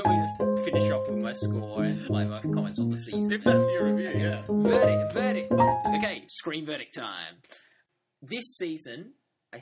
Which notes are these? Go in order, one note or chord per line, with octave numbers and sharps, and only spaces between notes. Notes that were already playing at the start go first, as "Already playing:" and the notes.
G#2 G#5
G#3 C5
G#2 C5
G#3
G#2
D#3 G#3
G#2
D#3 G#3
A#2
G#3
A#2 C5
G#3
G#2
G#3
A#4
C5
G#2 D#5
G#3 C5
A#2 C5
A#5
G#5
G#3 G#5